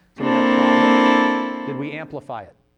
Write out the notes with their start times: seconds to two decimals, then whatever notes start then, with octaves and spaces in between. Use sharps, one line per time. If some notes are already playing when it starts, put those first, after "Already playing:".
0.20 A#3 C4 D4 E4 A4